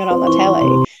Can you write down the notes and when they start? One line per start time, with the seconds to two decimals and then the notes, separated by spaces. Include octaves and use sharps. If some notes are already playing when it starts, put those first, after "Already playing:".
Already playing: C6
0.11 C4
0.27 E3 C#6
0.45 E3
0.61 C3 C6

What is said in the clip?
it on the telly.